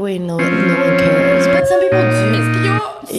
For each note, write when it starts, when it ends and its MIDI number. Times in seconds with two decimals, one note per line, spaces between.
0.39 1.60 53
0.39 1.60 60
0.39 1.60 61
0.78 2.30 73
1.92 2.78 46
1.92 2.78 63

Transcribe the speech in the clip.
güey, no, no one cares. But some people do. es que yo sé